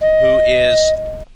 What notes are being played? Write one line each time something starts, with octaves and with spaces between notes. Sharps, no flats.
D#5